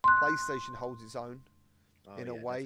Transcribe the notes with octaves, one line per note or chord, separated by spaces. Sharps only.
C6 F#6